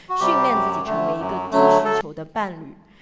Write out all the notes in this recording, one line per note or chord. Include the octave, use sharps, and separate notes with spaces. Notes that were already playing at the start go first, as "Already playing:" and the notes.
F#4
C3 G3 G4
F#2
D3 A3
F#2
D3 F#3 A3
A4